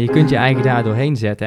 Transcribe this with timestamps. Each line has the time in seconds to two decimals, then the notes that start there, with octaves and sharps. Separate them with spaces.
0.07 C3 G#3 C4 G#4
0.53 C3 G#3 C4 G#4